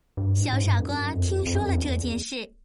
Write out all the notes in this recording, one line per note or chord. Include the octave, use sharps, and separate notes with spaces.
G2
G#2
G#2
G2
F2
F#2
F2
F2
F#2
F2
E2